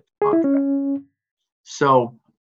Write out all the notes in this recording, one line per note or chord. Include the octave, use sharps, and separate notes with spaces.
G#4
E4
C#4